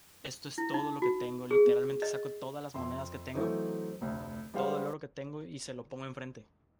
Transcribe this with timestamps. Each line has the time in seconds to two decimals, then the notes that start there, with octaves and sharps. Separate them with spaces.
0.58 E4
0.74 D#4
1.02 F#4
1.51 G#4
2.02 D#5
2.74 F2 E5 C6
3.35 E3 F#3 A3 C4 D#4
4.01 F1 D2
4.54 G3 G#3 B4 C5 F5 F#5